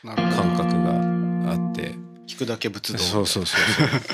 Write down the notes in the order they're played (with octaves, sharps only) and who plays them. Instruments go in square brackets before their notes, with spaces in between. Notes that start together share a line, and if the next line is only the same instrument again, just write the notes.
[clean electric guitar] F3 A#3 F4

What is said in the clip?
感覚があって聞くだけ仏道そうそうそうそう。